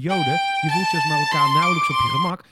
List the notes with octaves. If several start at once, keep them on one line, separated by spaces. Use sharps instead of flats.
G5
A5
C6
D6
C6